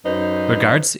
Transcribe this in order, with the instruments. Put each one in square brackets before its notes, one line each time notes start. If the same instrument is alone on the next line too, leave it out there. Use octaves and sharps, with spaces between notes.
[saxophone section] F#2 D#4 B4 C5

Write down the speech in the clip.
We're guards.